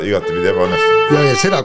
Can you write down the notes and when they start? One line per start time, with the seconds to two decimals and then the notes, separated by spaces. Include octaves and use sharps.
0.19 A4
0.65 A4
1.11 G4